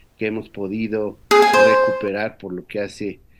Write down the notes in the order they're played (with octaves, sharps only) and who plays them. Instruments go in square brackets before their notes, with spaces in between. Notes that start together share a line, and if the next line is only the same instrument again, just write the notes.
[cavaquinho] G#4
G#5
C5